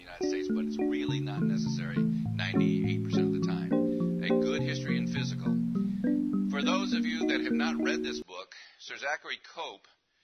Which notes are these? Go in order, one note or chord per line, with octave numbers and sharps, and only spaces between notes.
D4 F#4
A3
D4 F#4
C#3
E3 A3
C#3
E3 A3
A2
E3 G#3 C#4 F#4
A2
E3 G#3 C#4 F#4
F3
A#3 D4 G4 C5
F3
A#3 D4 G4 C5
C3
F3 A#3
C3
F3 A#3
G3
B3 D4
G3
B3 D4
A#3
D#4 F#4
A#3
D#4 F#4